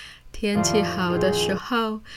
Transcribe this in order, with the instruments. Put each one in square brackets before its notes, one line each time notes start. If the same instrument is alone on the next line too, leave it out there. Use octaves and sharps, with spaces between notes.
[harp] F2 A2 D#3 [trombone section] F3 G3 F4
[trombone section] C#2 G#4 [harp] A#2 F4 G6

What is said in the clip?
天气好的时候，